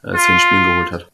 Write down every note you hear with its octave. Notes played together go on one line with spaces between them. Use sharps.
F4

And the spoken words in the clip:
zehn Spielen geholt hat.